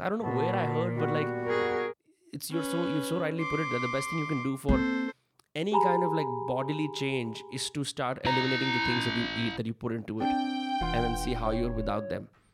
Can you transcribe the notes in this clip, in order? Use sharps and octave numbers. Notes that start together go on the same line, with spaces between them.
A#2 B3 F#4 A5
G3 B3 F#4
G#4 A#4
C#4 B4
C6 D6
A#3 C4 A4 C5
G4 G#4 G#5 A#5 B5
E4 A#5
C4 D4 G5
E1 E3 F4 F#5 C6
C#5